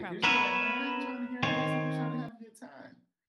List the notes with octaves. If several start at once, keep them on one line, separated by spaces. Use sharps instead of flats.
B3 A#4 B4 C#5 E5
D#3 C4 C#5